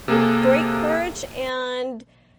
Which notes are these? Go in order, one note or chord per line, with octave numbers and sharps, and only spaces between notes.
C3 A#3 G#4 A4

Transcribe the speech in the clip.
great courage, and